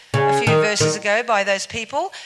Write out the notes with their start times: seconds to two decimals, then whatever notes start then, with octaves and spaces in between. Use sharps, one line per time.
0.14 C#3
0.47 D#3
0.80 D#3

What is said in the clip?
a few verses ago by those people.